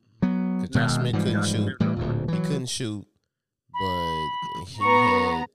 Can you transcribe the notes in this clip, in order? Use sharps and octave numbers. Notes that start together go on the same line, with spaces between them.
F#3 B3
B2 D#3 G#3
G#2 E3 F3 G3
A2 E3 G3
D1 D2 A#2
E3 F#3
B5
B3 A#5 C#6